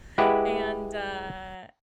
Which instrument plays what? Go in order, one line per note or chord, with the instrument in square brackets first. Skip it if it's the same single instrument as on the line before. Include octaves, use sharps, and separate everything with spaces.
[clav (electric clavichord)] G#3 E4 G4 B4 F#5